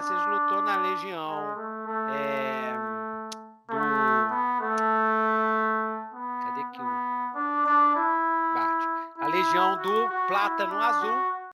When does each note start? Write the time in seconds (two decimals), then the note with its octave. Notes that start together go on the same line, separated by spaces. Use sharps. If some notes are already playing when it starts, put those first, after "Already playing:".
Already playing: D4
1.27 G#3
1.56 A3
1.87 A3
3.70 A3
4.30 B3
4.61 A3
6.14 B3
6.75 B3
7.35 D4
7.66 D4
7.96 E4
9.18 E4
9.78 F#4
10.10 F#4
10.40 E4
10.69 D4
11.01 F#4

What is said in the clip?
Você lutou na Legião é, do. Cadê que o. Bart? A Legião do Plátano Azul,